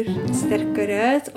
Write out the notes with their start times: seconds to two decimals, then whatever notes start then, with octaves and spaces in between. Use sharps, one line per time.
0.07 F#3
0.16 D3
0.25 B2
0.34 C4
0.43 D#4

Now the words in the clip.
er sterker uit.